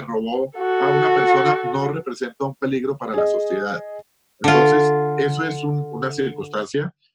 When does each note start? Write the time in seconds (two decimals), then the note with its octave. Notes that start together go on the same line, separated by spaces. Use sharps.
0.58 F#4 A4
3.14 G#4 D#5
4.44 D3 F4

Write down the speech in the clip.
robó a una persona no representa un peligro para la sociedad. Entonces, eso es una circunstancia